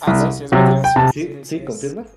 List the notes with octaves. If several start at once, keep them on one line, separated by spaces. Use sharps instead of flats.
C2
C3 F#3
G5
C3 A5